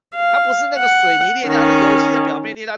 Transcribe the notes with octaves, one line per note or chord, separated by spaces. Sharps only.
F5
F#5
D#3 C#4